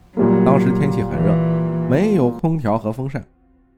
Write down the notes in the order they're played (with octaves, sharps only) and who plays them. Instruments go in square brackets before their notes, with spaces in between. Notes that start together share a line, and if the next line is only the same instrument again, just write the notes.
[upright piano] A#2 G3 A#3 [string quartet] F#3
[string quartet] E3